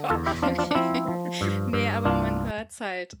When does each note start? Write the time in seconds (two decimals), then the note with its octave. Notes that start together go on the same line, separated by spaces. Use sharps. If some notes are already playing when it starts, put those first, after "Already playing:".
Already playing: D3
0.10 E2 F4 A4
0.26 E4 G4
0.42 F3 D4 F4
0.58 D4 F4
0.71 D4
0.75 F3 C4 E4
1.08 F3
1.41 G2
1.73 G2
2.05 C2 D4 F4